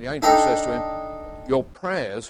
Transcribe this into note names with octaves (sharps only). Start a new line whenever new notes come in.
D4 D#4 A4 D#5 G5 A#5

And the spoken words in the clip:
the angel says to him, Your prayers